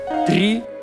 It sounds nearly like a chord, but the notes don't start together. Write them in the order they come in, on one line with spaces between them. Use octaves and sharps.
F#5 D#4 F5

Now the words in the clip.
Три